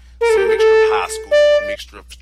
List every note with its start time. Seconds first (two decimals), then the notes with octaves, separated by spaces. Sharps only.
0.21 A#4
0.30 A4
0.37 G4
0.47 A4
0.57 A4
1.31 D5